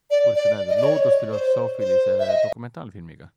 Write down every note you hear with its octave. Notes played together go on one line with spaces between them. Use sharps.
D5
D5
D#5
D5
C#5
C5
C5
E5
D#5